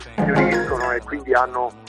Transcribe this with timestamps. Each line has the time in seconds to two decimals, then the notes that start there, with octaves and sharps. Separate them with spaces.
0.18 D3 D#3 F3 G#3
0.35 D3 D#3 G#3 C4 F4 C5
0.52 F4 A#4 G#6
0.80 E5 G#6